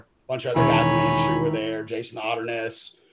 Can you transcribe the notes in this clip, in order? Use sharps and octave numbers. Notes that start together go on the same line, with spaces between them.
E1 D#3 E4 G#4 C#5 G#5 B5 G#6